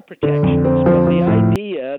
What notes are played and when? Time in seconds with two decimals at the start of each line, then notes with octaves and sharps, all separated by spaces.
0.23 D3
0.43 F2
0.64 C4
0.86 F3
1.07 F3
1.27 A2